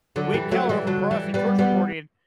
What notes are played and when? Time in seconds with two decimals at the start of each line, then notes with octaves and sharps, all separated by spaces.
0.16 D3 F#3
0.34 E3 G3
0.51 F#3 A3
0.69 E3 G3
0.87 D3 F#3
1.11 E3 G3
1.34 G3 B3
1.59 G3 B3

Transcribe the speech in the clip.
Wade Keller over Pro Wrestling Torch reporting